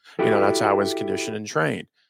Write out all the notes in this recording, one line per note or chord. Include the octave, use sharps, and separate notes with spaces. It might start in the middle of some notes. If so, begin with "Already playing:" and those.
E4 F#4 G4 A4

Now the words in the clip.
You know, that's how I was conditioned and trained.